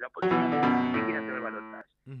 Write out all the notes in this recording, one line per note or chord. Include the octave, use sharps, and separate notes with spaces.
F#3
B2 E3
D3
F#2 B2
A2